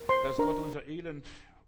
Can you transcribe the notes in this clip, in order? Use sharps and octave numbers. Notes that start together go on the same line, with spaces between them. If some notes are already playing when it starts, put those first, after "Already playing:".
Already playing: A#4
C5 C6
D4 A#4 A#5